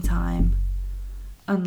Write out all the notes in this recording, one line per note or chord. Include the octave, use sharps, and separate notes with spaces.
G1
F#1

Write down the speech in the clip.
time and